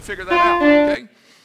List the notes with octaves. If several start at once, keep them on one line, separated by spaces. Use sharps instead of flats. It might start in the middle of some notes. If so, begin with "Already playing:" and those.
F4
D4